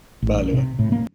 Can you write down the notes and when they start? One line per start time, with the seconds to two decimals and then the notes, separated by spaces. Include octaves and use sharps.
0.22 A1
0.53 C3
0.79 A2
0.92 A#3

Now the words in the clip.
Vale, vale.